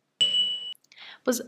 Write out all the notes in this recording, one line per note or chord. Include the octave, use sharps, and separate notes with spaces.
F#7